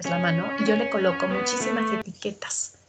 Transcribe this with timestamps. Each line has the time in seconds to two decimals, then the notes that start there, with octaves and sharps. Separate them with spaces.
0.06 C#4
0.67 C#4
1.30 B3
1.61 A3